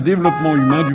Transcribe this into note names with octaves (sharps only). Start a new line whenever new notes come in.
G#4 G#5
D#5
C#5 D#6